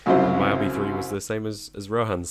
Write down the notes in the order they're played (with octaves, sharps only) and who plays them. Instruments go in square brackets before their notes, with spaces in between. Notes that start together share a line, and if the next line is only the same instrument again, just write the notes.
[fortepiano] C2 F#2 C#3 F#3 E4 C5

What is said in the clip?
and my RB three was the same as as Rohan's.